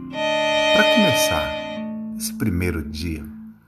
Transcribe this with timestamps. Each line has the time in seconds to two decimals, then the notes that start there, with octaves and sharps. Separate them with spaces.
0.14 D4 D#5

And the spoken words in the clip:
Para começar, esse primeiro dia,